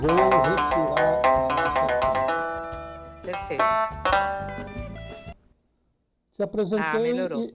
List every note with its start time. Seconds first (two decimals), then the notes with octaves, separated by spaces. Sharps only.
0.09 D3
0.18 C3
0.31 C3
0.44 E3
0.57 D3
0.71 C3
0.97 B2
1.24 C3
1.50 D3
1.57 E3
1.65 D3
1.76 C3
1.89 B2
2.02 C3
2.15 C3
2.28 E3
3.33 G3
3.59 A3
4.05 F#3
4.13 G3